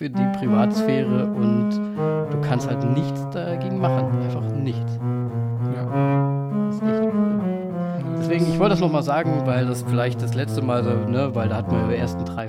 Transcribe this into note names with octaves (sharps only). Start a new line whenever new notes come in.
G3
G#3
A3
G#3
G#3
D#3
D3
C#3
C3
C3
B2
A2
A#2
B2
A#2
B2
C#3
G#3
A3
G#3
F#3
F3
E3
C3
B2
B2
A#2
A2
G#2
G2
F2
F2